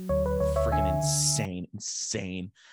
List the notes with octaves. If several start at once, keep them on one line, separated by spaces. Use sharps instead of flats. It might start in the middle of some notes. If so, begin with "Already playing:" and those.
Already playing: F#3
D2 C#5
B4
D2 C#5
C#5 E5
D3 E5 G#5
D3